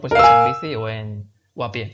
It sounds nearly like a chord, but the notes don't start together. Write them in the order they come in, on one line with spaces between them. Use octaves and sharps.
A#4 F5 E6 G#5